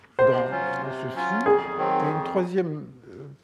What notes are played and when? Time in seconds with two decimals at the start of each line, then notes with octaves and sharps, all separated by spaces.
0.19 C3 C5
0.50 F#3 C#4 F4
0.82 C3
1.14 F#3 C#4 F4
1.45 F2 G#4
1.77 D#3 F#3 C4
2.08 F2